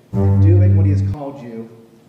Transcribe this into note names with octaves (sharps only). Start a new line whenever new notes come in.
G2